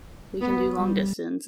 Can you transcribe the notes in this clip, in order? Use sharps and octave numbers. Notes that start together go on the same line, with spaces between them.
B3
G3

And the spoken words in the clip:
we can do long distance.